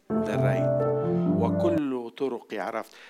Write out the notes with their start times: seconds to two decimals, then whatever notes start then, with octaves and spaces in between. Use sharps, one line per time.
0.10 A3
0.33 C3
0.57 D4
0.80 A4
1.02 F3
1.26 G2
1.49 D4